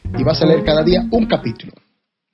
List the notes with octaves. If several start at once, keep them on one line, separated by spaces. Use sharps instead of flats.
F#2
A#2
C3
C#3
F3
G#3
G#3
A#3
A#3
C#4
A#3
G#3
F#3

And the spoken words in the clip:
y vas a leer cada día un capítulo.